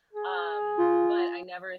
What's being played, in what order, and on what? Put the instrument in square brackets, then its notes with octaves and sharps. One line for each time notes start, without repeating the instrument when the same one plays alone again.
[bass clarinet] G#4
[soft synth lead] F4